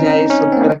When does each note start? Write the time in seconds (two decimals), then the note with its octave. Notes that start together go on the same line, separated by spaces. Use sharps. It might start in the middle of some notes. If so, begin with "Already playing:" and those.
Already playing: C4 C#4 D#4
0.10 D#4
0.30 C#4
0.53 C4
0.57 A#3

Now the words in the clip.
ya es otra